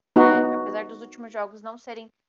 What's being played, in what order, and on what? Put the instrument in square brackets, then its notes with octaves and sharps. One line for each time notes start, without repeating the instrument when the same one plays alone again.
[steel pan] B3 D#4 F#4